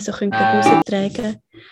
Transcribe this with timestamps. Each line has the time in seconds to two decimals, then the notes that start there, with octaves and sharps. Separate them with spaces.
0.33 A2 G5
0.66 E3 D4 G4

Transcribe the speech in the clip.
so gegen austragen